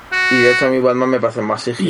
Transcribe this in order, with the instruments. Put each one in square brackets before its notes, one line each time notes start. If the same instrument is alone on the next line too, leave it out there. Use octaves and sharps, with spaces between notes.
[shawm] F#4